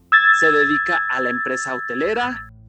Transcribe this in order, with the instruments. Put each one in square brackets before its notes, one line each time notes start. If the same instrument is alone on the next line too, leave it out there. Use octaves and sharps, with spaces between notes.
[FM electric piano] E6 G#6 A6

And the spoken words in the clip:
se dedica a la empresa hotelera,